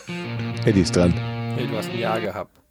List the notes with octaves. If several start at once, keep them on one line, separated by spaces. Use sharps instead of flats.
F3
A#2
A#2
A#2
C3
A#2
A#2
A#2
C#3
F3
F#3
F3